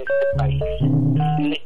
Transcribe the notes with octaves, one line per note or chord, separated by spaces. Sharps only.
C#5 G6
D2 C#3
A1 A4 D#5
B2 D3 D#3 C4 D4
D#3 F#5
D4